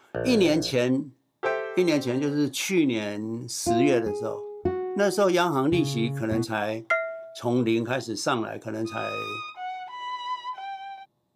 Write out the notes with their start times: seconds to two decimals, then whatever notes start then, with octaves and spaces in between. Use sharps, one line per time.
0.15 A#1
1.43 G4 A4 C5 E5 G5
3.66 F4
4.06 G#4
4.65 F#4
5.72 C#3
6.31 B2
6.90 E5 F6 C7
8.87 D#6
9.57 F#5
9.90 B5
10.55 G5